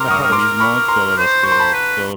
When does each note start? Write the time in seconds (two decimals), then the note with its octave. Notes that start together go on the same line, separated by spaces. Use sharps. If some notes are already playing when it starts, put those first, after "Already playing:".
Already playing: A#4 A#5 C6 D6
0.10 C#6 D#6
0.22 D#6
0.32 C6 D6
0.60 B5 C#6
0.88 A#5 C6
1.17 C5
1.43 C5 C#6
1.52 C6
1.59 A5 B5
1.73 B4